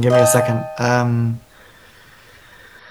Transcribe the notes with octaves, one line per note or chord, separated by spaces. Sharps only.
D#5 G5 A5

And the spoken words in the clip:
Give me a second. Um,